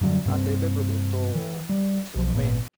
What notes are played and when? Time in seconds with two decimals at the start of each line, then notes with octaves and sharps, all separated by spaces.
0.01 F#2 D3 F#3 G3
0.26 G2 C3 A#3 C4
1.35 E3
1.69 G3
2.16 B1 F3
2.33 G#1 A#2 B3